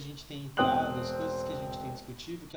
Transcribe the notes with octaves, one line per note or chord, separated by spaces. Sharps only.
E1 C4 G5 D#6 F#6 F#7